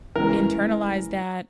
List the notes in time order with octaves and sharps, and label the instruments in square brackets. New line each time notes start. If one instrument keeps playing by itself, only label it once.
[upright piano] E3 G#3 C#4 [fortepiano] A#4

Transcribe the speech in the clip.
internalize that.